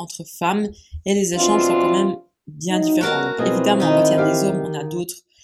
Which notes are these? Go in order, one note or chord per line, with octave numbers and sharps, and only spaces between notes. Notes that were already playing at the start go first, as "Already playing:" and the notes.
B2 E3 C4 D4 F4
A2 F#3 D#4
G3 B3 C#4 F#4 A#4 A5
B2 F3 C4 E4 G#4
D#3 D#4
G4 F5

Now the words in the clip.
entre femmes et les échanges sont quand même bien différents. Donc évidemment, quand il y a des hommes, on a d'autres